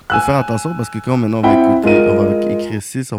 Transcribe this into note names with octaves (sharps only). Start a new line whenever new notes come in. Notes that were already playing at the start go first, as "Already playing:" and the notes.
G#5 E6 F#6
C4 E4 E5 F#5 G5 B5
G#3 F4 A#4 D#7